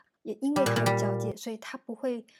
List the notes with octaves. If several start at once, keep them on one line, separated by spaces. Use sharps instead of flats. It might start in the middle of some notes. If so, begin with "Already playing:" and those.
G3
A#2
A#2
G3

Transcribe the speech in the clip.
也因为它有交界，所以它不会